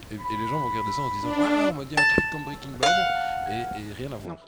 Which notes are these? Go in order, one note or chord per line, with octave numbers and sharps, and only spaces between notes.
B5
D4
A5
F5 F#5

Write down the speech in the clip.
Et, et les gens vont regarder ça en se disant ouais, on m'a dit un truc comme Breaking Bad, et, et rien à voir.